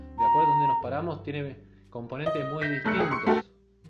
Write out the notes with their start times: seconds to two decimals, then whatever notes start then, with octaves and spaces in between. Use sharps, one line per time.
0.18 A#5
2.26 D#5
2.61 G6 A#6 B6
2.85 F1 A3 E6 F#6 C#7
2.99 G4 G#4
3.11 C6 C#6 C#7
3.26 A3 F#4 A4 A#4 G5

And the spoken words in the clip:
de acuerdo a donde nos paramos, tiene componentes muy distintos